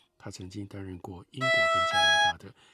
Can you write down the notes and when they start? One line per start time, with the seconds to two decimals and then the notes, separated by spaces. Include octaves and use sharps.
1.41 E5
1.92 G#5